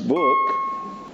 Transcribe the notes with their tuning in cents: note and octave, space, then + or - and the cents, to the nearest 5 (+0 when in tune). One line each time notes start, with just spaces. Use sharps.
C#6 -35